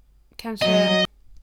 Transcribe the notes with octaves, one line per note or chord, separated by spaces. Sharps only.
F#3 D#5